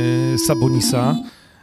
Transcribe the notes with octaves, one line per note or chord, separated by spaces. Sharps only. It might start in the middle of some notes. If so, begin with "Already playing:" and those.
Already playing: E4
D4
A#3
C4
A#3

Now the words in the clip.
Sabonisa